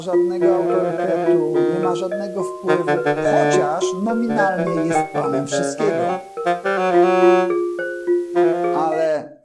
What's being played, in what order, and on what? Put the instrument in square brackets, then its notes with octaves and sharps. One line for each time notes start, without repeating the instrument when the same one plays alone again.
[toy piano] F4
[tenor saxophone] E3 [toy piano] F4
[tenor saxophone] F3
E3
F3
[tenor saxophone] E3 [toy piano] A#4
[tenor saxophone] F3
E3
[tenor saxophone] F3 [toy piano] C#5
[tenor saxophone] E3
F3
[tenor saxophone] E3 [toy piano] F4
[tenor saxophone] D#3 [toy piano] F4
[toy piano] A#4
D#5
F#4
[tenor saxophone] D#3 [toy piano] F#4
[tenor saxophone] D3
[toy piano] B4
[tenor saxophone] D3
D#3
[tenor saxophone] D3 [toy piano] D#5
[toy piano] F#4
F#4
B4
[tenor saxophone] D3
[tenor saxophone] D#3 [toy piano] D5
[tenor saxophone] E3
[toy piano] G4
[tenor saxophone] E3
E3
[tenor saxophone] D#3 [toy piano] G5
[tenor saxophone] D3
[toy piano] A#4
[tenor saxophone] C3
[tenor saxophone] C#3 [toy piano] D5
[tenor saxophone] D#3 [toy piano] G4
[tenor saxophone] E3
F3
[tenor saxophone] F#3 [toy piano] G5
[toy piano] A#4
[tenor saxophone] F3
[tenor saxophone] G3 [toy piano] C5
[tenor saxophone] F#3
[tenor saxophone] F3 [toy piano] F4
[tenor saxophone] F#3
[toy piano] F4
G#4
C5
F4
[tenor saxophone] F3 [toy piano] F4
[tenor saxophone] E3
F3
[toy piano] G#4
F5